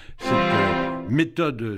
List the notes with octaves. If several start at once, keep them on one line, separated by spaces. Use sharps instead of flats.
E3 G3 C4 F4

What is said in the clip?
cette méthode